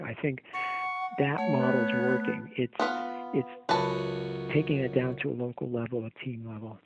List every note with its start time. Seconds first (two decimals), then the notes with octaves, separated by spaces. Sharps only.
0.53 F#5 C#6
1.38 A3 C#5
1.57 B3
2.80 B3 F4 B4
3.69 C#2 F#2 F#4 B4 A5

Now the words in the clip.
I think that model's working. It's it's taking it down to a local level, a team level.